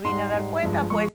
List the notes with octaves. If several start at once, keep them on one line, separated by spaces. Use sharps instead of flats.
G#2 G3 C6
G#2 G3
G2 F3 G#3
F3 G#3 C#6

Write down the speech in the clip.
vine a dar cuenta, pues